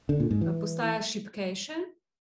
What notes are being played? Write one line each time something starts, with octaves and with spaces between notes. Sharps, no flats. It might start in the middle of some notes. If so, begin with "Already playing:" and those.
D3
A#2
G#2
E3